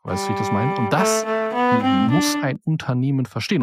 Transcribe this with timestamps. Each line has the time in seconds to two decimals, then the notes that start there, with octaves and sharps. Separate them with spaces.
0.10 G3
0.96 A3
1.25 A3
1.53 B3
1.83 C4
2.11 D4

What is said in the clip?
Weißt du, wie ich das meine? Und das mhm. muss ein Unternehmen verstehen.